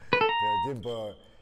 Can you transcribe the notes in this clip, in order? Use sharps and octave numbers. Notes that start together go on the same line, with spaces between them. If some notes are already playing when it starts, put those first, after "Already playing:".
B4
A4
A#5